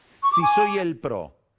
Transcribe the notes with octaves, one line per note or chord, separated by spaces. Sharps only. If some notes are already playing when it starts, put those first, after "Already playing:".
C#6
D6
G#5